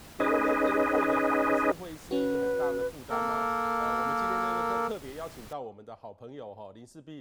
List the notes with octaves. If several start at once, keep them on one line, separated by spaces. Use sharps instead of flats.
C#4 D#4 G#4 B4 D#5
C#4 F#4 B4
A#3 A4 A#4